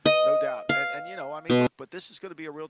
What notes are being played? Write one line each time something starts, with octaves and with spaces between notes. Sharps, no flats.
D#5
F5
B2